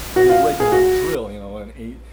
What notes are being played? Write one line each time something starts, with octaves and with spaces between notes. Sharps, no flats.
F#4
F4
G#4
F#4